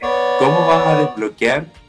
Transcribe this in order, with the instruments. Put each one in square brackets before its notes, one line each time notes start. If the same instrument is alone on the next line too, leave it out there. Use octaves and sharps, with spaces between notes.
[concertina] B3 C#5 D5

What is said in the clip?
¿cómo vas a desbloquear